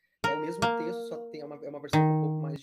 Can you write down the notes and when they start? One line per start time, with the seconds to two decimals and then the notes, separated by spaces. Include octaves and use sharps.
0.24 A#4
0.62 A#3
1.93 D#3